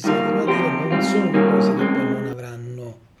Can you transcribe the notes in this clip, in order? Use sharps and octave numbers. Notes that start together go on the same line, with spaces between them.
G2 D#3 G3 A#3 F4
C3 F3 C4 G4 C5
G#2 G3 C4 F4
G2 D#3 G3 A#3 C#4
C#3 G#3 C4